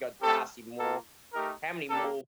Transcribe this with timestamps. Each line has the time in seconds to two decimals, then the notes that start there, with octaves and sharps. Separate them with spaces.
0.21 A3 C4 G4 A4
0.77 A#3 F4 A4
1.33 A3 D#4 G4 A#4
1.89 A#3 D4 G4 A4